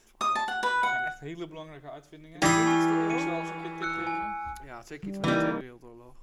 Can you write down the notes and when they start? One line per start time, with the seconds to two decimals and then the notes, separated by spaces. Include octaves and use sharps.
0.21 D#6
0.35 A5
0.48 F#5
0.63 B4
0.83 F#5
2.42 E3 G3 D#6 G#6
2.66 G#5 C#6 F6
3.10 C#7 D#7
3.82 E6 F#6 C#7
4.07 G#5
5.03 G3
5.24 D#3 E3 G3 A#3